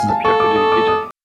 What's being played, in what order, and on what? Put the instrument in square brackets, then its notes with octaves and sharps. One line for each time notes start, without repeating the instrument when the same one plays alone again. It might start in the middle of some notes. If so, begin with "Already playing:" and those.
Already playing: [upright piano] F5 G#5
A5
[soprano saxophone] A4 [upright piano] C#6
[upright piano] D6
D#6
D6
D#6